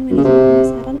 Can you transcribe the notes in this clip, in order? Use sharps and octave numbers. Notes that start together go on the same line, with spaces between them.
F#2
C#3
C3